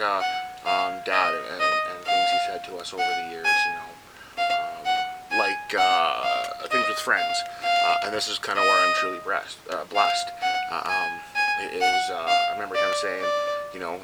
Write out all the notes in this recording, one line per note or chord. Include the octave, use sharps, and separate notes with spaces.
F#5
F5
D#5
D#5
F5
F#5
G#5
F5
F#5
G#5
F#5
F5
D#5
F5
F5
D#5
F5
F#5
G#5
G#5
F#5
F5
D5
D5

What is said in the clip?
uh, um, Dad and, and things he said to us over the years. You know, um, like uh, things with friends, uh, and this is kind of where I'm truly blessed. Uh, blessed uh, um, is uh, I remember him saying, you know,